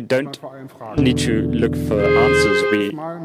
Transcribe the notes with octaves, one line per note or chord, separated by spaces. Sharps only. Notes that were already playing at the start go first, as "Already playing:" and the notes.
E2 B2 D3
G#4 C5